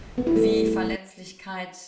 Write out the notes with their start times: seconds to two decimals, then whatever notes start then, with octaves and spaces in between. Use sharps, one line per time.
0.18 B3
0.27 E4
0.36 A3